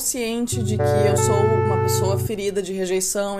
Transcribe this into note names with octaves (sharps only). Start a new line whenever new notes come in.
G2 B2 F#4
D3
A4